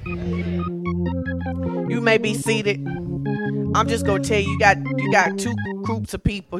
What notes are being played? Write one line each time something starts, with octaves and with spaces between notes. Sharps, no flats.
F3 D#6
F2
C#6
F3
D#6
F3
F2 C#6
C4 A#5
F2 G#5
G#5
C4 G5
F3 A#4
G#4
C#3 A#4
A#3
C#3
C#3 A#4
C#3
F3 G5
C#3
G#3 G#5
C#3
F2
C#4
C#3 A#5
F2
C#3 C#6
C#3
C4 C6
C6
G3 A#5
A#5
G3 G#5
G#2 A#5
G#5
G3 A#5
G#2 C#6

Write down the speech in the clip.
Amen. You may be seated. I'm just gonna tell you, you got you got two groups of people.